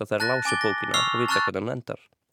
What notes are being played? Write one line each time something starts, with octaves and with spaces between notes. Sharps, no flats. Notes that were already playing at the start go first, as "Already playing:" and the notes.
A5 F#6 A6 A#6
G#5 D6 A6 G7
A#6
C#6 E6 F6 C7 F7 G7
A5 A#5 C#6 F6 F#6 A6